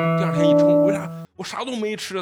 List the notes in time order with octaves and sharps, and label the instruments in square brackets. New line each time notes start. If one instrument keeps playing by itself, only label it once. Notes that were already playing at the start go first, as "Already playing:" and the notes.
Already playing: [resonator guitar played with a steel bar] E3
[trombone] D4